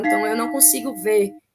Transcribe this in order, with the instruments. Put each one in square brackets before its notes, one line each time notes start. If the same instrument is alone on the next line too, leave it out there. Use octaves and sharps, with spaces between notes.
[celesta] D#4 F5 B6 C7